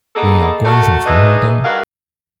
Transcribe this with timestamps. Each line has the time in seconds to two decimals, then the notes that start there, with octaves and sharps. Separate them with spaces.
0.15 A#3 B3 D#4 G#4 A4
0.65 A3 F#4 A#4
1.06 D4 D#4 G#4 B4 D#5 E5
1.64 G2 F#4 A#4 F5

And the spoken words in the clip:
并要关上床头灯。